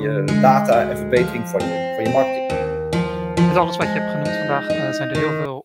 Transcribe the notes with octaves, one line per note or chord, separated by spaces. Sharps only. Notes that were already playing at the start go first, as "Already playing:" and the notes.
Already playing: D3
G#3
D2
F3
C4
C4
D#2
F3
F3
G#3
D#4
D#4
D#3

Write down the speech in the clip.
je data en verbetering van je, van je marketing. Met alles wat je hebt genoemd vandaag zijn er heel veel